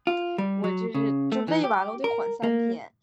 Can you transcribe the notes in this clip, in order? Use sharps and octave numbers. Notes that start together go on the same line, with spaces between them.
F4
G3
F#3
C#3
A3
E3
G4
A#4
A#3